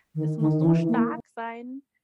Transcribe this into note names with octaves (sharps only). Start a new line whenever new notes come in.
D#3
D#3
D#3
E3
A#3